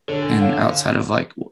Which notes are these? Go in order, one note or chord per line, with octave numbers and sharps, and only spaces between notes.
D3 A4 C#5
G#5
F#5
C#5 F5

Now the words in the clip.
and outside of like